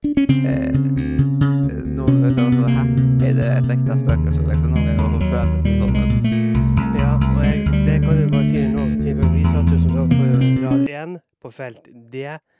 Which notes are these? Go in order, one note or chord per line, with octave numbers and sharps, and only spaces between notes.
D4
C#4
C#3 C4
D2
C#3
D2
C#3
C#3
D2
D2
C3 C#4
C3
B3
C3
A#3
D2
C3
C3
C3
C3
C#3
D#2
C#3
D#2
C#3 G#3
D#2
D#2 F#3
D#2
A#2 G3
C2
G#3
A#2
A3
A#2
C2
C2
C2
C2
D2 G#3
D2
G3
D3
G3
D3
D2 A3
D2
D2
D2
E2
E2
E2
E2
C3 A#3
C3
C4
C3
C#4